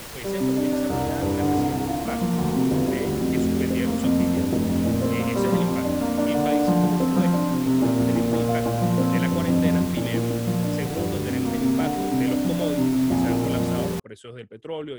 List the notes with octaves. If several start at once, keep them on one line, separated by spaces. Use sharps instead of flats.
G3
C3
D4
D4
C2
C2
G2
D3
C2
C2
F4
A#3
F3
D2
C3
G1
G3
D2
F2
F1
G3
C4
A#3
F2
F3
G2
F1
F2
A#2
C4
A#3
G3
F3
F2
D4
A#3
D4
D3
D4
F3
F3
C4
F3
D4
C3
C3
A#2
A#1
A#2
A#2
F4
A#2
F3
C4
F3
G2
F2
F3
F3
A#2
A#2
A#2
F3
D4
D3
G2
D2
C3
A#3
C3
D3
G3
C3
D4
F3
D4
C3
C3
A#1
A#2
F2
F3
G3